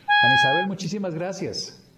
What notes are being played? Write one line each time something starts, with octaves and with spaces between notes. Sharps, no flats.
G#5